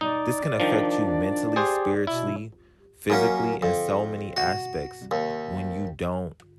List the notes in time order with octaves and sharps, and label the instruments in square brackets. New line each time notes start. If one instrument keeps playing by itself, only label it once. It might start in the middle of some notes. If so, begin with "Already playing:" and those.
[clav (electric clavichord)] D#4 [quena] D5
[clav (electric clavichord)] D#3 F3 [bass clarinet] D4
[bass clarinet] G4 [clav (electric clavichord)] G#4 C5
[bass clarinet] B2 [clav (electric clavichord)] E4
[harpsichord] F#2 A#3 C#4
F2
F#4
D#2